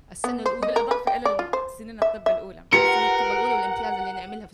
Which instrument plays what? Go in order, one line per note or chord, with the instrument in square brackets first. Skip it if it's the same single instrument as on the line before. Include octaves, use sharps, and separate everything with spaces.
[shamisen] B3
C5
D#5
A#4
B4
G5
D5
F4
C5
E5
E5
[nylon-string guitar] F4 G4 B4 [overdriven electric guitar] A#4 [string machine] F#5 [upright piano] C#7